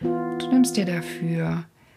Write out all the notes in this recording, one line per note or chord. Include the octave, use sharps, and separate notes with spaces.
E3 B3 F4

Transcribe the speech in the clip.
Du nimmst dir dafür